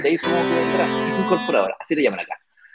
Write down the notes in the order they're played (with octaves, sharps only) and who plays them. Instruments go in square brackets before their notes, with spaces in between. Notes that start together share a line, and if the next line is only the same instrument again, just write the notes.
[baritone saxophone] C3 [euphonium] G3 [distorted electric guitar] B3 B4
[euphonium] A3